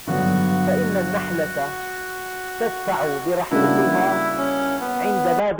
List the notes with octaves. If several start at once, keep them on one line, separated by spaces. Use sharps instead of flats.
G2 D3 F#3 B3 F#4
C#3 G3 A#3 D4 E4 F#4
C#4
B3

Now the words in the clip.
فإن النحلة تدفع برحيقها عند باب